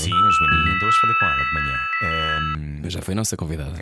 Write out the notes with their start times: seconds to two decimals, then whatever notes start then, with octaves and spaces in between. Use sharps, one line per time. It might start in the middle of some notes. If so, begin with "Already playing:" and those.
Already playing: F#7
0.12 E6
0.30 E7
0.48 G#6
0.66 B6
0.84 E6
1.02 E7
1.20 G#6
1.39 B6
1.57 G#6
1.75 G#6
1.93 B6
2.11 F#7
2.29 G#6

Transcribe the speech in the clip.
Sim, a Joaninha, ainda hoje falei com ela de manhã. Ahm, Mas já foi nossa convidada.